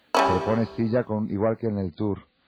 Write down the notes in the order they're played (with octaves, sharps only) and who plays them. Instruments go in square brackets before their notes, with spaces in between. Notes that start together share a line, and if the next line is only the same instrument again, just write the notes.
[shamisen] G3 C#4 E4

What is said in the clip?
Se le pone silla con, igual que en el tour,